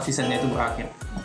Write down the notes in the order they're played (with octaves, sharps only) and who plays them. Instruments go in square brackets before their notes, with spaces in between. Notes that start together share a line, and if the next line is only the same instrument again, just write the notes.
[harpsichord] A2 C4 E4 F4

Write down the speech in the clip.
seasonnya itu berakhir,